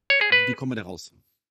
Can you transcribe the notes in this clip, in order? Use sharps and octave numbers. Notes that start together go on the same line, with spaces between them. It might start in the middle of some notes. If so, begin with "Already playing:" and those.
C#5
G#4
B4